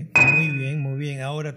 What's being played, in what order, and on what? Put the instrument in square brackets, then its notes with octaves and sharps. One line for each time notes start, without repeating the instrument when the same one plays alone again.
[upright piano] D#7